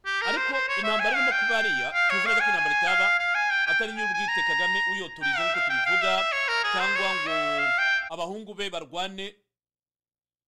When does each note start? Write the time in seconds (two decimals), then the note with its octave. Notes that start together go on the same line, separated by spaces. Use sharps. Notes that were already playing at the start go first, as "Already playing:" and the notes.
0.06 G4
0.22 A#4
0.37 C5
0.53 C5
0.69 C#5
0.84 E5
1.00 G#5
1.15 F5
1.32 G5
1.94 F5
2.10 C#5
2.26 F5
2.41 G#5
2.57 G#5
2.88 F5
3.20 F5
3.35 G#5
3.51 G5
3.66 G5
3.97 G#5
4.14 G#5
4.29 A#5
5.23 G5
5.38 E5
5.54 F5
5.69 G5
5.86 F5
6.01 E5
6.16 E5
6.33 C#5
6.48 A#4
6.64 G#4
6.80 C5
6.96 C#5
7.27 E5
7.58 F5
7.79 G5